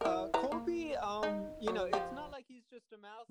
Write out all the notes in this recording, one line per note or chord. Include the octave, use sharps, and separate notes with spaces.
E4 A#4
E4 B4 A#5
A#3
D#4
F#3
F3 G4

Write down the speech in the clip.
Uh, Colby, um, you know, it's not like he's just a mouth.